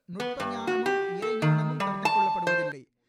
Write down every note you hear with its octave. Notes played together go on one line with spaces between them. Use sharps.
B3
G2
F#4
G4
A4
D#3
G3
A5
C5